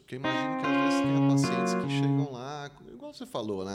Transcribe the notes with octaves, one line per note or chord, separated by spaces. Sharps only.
C4 D#4
C#4 F4 C5
C#3
F#3 A#3 F4
C#3